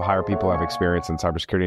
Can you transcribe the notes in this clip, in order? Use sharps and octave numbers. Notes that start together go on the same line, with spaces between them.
C5 D#5 F5 A5 C6
G#4
A#3 A4 C#5 E5 F#5
C#5 D5 F5 G#5 C#6
F#5